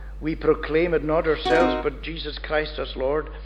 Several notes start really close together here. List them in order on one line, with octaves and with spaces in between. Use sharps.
F#4 D#4 A#4 C4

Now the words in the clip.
we proclaim it not ourselves, but Jesus Christ as Lord.